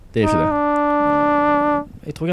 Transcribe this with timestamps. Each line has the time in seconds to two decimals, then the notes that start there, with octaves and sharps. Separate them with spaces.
0.23 D#4
0.51 D4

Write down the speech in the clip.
det er ikke det. Og jeg tror